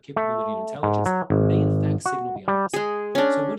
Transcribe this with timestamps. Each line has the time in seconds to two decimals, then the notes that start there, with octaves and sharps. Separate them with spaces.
0.16 A3
0.83 G#2
1.06 F#3
1.30 G#1
2.06 F#4
2.48 G3
2.74 G#3 G#4
3.15 C#4 D4